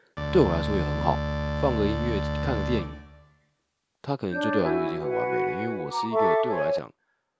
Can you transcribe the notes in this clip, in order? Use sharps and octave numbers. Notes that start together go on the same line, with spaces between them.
D2 D5
D4 C#5 G6
E4 F#4 G#5
F#4 B4 F#5 G#5
A#5 D6
A4 E5 C#6 D6
C5 C#5 G#5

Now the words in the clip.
对我来说也很好，放个音乐，看个电影，它可能就对我来说已经很完美了。因为我是一个对我来讲，